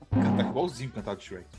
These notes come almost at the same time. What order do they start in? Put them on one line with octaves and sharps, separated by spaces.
G#2 C4 G3 A#3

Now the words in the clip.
cantar igualzinho cantado Shrek.